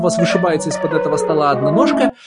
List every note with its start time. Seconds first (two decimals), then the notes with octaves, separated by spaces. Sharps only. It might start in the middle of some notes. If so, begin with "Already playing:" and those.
Already playing: A3
0.19 C#5
0.30 F#3 D5
0.44 E3
0.58 F#3
0.71 D5
0.81 C#5
0.91 B4
1.01 B4
1.11 A4
1.20 G#4
1.28 F#4
1.37 G#4
1.52 G#3 F#4
1.62 G#3 F#4
1.72 A3 E4
1.82 G#3 D4
1.92 A3 C#4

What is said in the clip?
вас вышибается из-под этого стола одна ножка,